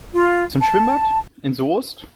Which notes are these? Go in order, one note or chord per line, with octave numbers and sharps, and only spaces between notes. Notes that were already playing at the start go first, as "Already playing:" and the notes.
F4
A5